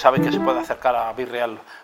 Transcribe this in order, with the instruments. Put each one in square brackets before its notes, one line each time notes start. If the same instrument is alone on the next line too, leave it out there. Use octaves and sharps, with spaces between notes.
[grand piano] E3 [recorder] D4
[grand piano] G3
[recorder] E4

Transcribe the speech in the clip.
sabe que se puede acercar a